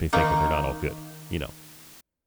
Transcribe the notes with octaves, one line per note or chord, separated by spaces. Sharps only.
D#3 A#3 D#4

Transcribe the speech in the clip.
me think that they're not all good. You know,